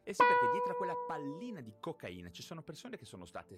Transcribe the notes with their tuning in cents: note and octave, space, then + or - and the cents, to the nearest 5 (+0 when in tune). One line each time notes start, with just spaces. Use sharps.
B4 -15